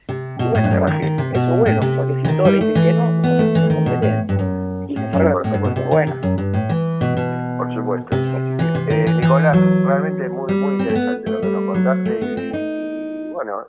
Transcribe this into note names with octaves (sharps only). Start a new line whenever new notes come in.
C3
B2
A2
G2
F#2
D#3
D#3
C3
B2
A2
C3
E3
D#3
G3
A3
E3
B3
A3
E3
D#3
B2
A2
G2
F#2
A2
F#2
A2
G2
B2
C3
D#3
C3
F#2
G2
A2
E3
B2
B2
C3
E3
C3
D#3
E3
E3
F#3
G3
C4
A3
B3
A3
G3
F#3
A3
B3
C4
D#4